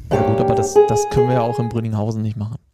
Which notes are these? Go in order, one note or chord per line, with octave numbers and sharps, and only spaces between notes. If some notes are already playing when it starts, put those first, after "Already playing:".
G2 A#3 G4 C#5 G5
G#4
G#4